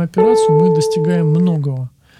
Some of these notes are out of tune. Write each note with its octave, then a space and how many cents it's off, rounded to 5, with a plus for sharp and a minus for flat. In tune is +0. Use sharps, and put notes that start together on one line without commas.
A4 +0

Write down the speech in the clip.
операцию, мы достигаем многого.